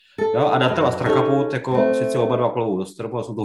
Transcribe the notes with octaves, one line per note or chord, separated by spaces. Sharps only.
A4
F#2 B4
C#4 D#4 G4 A4 C#5
A3 C4